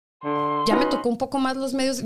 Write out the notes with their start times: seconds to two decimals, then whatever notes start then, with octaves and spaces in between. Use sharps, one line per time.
0.25 D3 C6
0.71 C#4 D#4 F#4 B4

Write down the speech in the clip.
ya me tocó un poco más los medios.